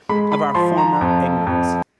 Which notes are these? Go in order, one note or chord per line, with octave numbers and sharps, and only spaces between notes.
G#3 B5
B5
F3 C6
A#5
F2
F2